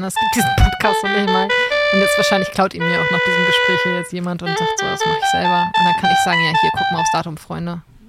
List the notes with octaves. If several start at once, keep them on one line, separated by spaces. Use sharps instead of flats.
A5
G5
F#5
A4
G4
A4
B4
D5
B4
G4
A4
G4
A4
G5
A5
A5
G5
B5
A5
G5
A5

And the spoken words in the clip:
ne? Es gibt diesen Podcast und nicht mal. Und jetzt wahrscheinlich klaut ihm mir auch nach diesem Gespräch hier jetzt jemand und sagt so, das mache ich selber. Und dann kann ich sagen, ja, hier, guck mal aufs Datum, Freunde.